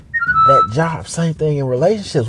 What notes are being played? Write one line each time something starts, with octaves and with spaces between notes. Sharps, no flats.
A#6
F6
F#6
E6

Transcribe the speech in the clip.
that job. Same thing in relationships.